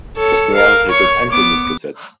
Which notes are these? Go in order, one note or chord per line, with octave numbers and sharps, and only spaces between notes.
A4 C#5
A#4 F5
C#5 C#6
B3 D6